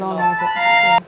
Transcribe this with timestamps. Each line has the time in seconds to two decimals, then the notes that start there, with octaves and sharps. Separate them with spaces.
0.18 A5
0.38 B5
0.58 F5 A#5
0.76 A#5